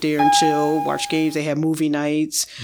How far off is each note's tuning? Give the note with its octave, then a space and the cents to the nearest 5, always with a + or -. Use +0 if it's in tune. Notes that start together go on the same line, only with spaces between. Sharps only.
G#5 -40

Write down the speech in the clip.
there and chill, watch games. They have movie nights.